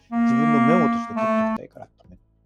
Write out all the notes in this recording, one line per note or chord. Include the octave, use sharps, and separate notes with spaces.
A#3
A3